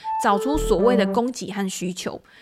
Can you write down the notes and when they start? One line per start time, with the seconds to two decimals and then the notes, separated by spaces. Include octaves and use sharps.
0.05 A5
0.30 A4
0.54 D#1
0.78 G3 D5